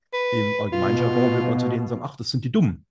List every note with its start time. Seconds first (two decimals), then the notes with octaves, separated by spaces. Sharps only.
0.13 B4
0.72 B2 F4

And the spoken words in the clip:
Im allgemeinen Jargon wird man zu denen sagen, ach, das sind die Dummen.